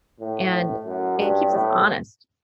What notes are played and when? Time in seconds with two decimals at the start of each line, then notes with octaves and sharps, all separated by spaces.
0.20 A2
0.85 F#2
1.17 G2
1.51 A2